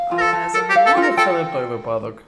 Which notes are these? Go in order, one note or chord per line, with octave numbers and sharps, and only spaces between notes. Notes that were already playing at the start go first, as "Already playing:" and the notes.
Already playing: F5
F4
A#4
A4
A5
A4 A#4
G4
F5
A4
F4
A#4
A4 G5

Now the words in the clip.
Але загалом, Ну, це не той випадок.